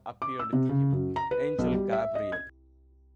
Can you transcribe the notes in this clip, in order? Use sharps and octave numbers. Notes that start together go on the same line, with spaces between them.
D6
E6
C3
C#3
F#2
A#5
B4
B1
G3
E5
D#5
G#6